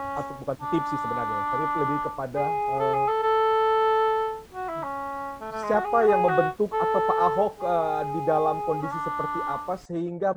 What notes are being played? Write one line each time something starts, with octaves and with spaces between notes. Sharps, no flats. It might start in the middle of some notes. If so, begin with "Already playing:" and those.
Already playing: C#4
D4
G#4
A4
G#4
A4
A4
F#4
E4
C#4
A3
A3
G#3
F#4
G#4
F#4
G#4
F#4
A4
G#4
C#4
D4